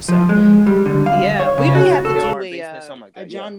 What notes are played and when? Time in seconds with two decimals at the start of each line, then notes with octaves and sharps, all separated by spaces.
0.08 F3
0.29 G#3
0.67 G3
0.86 D3
1.06 F5
1.40 C#5
1.58 C#3
1.75 F#4
2.05 A4